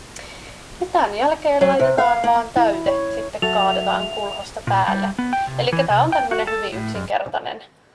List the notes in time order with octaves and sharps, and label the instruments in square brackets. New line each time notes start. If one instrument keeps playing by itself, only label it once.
[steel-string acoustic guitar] F#3
C3
F5
A#3
[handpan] E4
C#5
[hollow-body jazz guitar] F#3 [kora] F#4 A4 [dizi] E5 [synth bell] F7
[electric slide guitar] A#2
G3
B3
G5
C3
E3
C3
G5
F#4
A4
A2
F#2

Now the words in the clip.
Ja tämän jälkeen laitetaan vaan täyte, sitten kaadetaan kulhosta päälle. Eli tämä on tämmöinen hyvin yksinkertainen